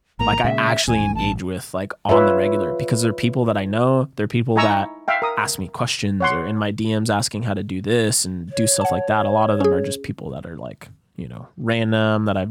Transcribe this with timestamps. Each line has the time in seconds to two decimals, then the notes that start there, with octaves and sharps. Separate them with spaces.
0.19 A#1 A2 A#3 A#5
0.44 A#2 C#3 G#3 E5
0.88 D#1 A1 G#5
1.15 A1 A5
2.09 F4 B4 C#5 E5
4.56 D#4 E4 G#5 A#5 C#6 E6
5.08 E5 F5 G5
5.22 A#4 D#6
6.20 C#5 F#5 C6
8.51 C#5
8.81 F#5 A5
9.60 C#4 G#4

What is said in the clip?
Like I actually engage with like on the regular because they're people that I know. They're people that ask me questions or in my DMs asking how to do this and do stuff like that. A lot of them are just people that are like, you know, random that I've